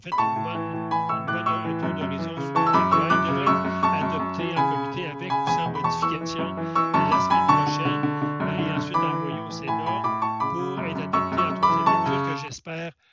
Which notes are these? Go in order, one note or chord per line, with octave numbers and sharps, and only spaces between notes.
B5
A2 A5 C#6
A2
E3
A2
E3 G#5 B5
A2 C#6 E6
A2 D6 F#6
A2 C#6 E6
E3
F#2
F#2
E3
C#3
E3 A5 C#6
E6
F#2 B5 D6
E3 C#6 E6
F#2 D6 F#6
C#3
F#2 C#6 E6
F#2
F#2 A5 C#6
F#2
F#2
E3
C#3 G#5 B5
C#3
C#3
C#3
C#3 G#5 B5
E2 G#5 B5
E2
B5
E2 A5 C#6
E3 C#6 E6
E3
F#2
E3
E3 C#6 E6
F#2 A5 C#6
F#2 B5 D6
F#2 G#5 B5
D3 A5 C#6
D3
D3
D3
D3
F#2
D3
D3
E3 B5 D6
E3
A2
E3
A2 G#5 B5
A2 G#5 B5
A2 B5 D6
A2 A5 C#6
C#3 B5 D6
C#3
F#2
F#2
F#2 C#6 E6
F#2
C#6 E6
F#2
B5 D6
E3
F#2 A5 C#6
C#3